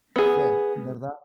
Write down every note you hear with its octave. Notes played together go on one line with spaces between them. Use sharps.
B3 G#4